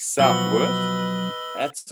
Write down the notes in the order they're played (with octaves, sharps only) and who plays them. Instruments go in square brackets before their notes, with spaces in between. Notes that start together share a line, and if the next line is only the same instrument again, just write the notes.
[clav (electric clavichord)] B2 F3 F#4 [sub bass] F#3 [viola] B4 D#5 [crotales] E6 G7